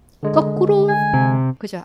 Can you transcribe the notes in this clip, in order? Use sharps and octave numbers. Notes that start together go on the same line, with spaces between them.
D3 G#3
G#5
C3